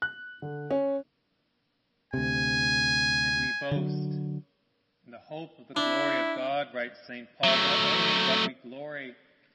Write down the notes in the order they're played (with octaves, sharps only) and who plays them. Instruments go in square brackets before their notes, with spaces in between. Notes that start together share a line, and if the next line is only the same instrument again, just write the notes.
[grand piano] F#6
D3
C#4
[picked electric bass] D2 C3 [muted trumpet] G#5
[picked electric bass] D3 F#3
[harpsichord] D4 [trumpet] E4
[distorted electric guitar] F#3 A3